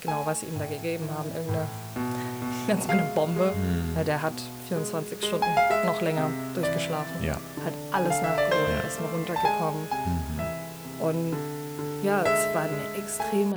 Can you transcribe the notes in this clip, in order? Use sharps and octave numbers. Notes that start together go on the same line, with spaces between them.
A3 G#5
A2
E3
A2
B2
B2
G#3 F5
G#3
B2
B2
G#3
G#3
G#5
F5
G#3 E5
C3
E3 D5
C3
D3
G#5
D3
F5
E5
D5
A3 C5
A3
A5
G#3 G#5
C3 G#5
E3 E5
C3
D3
D3
G#3 E5
G#3
A3 G#5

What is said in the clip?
genau, was sie ihm da gegeben haben, irgendeine, ich nenne es mal eine Bombe, Hm. weil der hat 24 Stunden noch länger durchgeschlafen. Ja. Hat alles nachgeholt, Ja. Mhm. erstmal runtergekommen. Und ja, es war eine extreme